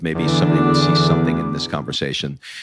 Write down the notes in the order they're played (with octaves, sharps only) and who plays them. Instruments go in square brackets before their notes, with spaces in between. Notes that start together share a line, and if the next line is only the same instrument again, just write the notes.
[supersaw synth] E2 [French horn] D3 [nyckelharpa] D4 D6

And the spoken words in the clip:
Maybe somebody will see something in this conversation.